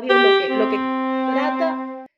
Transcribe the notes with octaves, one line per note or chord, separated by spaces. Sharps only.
G4
C4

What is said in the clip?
Dios, lo que, lo que trata